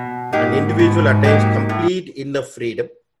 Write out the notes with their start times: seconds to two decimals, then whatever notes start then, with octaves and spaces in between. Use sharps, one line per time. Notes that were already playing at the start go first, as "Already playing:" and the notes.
Already playing: B2
0.33 G#2 F#3 A#3 D#4 G4
0.79 B2
1.24 F#3 A#3 D#4 G4
1.69 A2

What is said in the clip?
An individual attains complete inner freedom